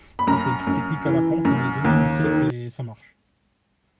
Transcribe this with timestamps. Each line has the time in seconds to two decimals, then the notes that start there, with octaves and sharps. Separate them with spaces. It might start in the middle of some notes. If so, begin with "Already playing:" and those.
0.19 B5
0.27 F#2 A#5
0.67 F#2
1.06 E3
1.45 F#2
1.85 D#2
2.24 D#3